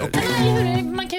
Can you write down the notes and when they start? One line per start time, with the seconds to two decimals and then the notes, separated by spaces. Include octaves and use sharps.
0.14 D3
0.21 F#3
0.29 C3
0.37 B2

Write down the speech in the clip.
okej. Men eller hur? Man kan